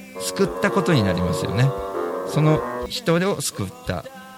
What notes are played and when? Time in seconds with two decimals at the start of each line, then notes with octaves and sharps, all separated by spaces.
0.15 F#2
0.40 F2
0.53 F#2
0.66 A#2
0.79 A#2
0.92 A2
1.17 F#2
1.42 G2
1.94 F2
2.10 F#2
2.27 G2
2.44 A#2
2.61 B2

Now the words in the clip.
救ったことになりますよね。その人を救った